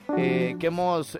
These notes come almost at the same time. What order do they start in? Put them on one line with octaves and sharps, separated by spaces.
D4 F#4 F3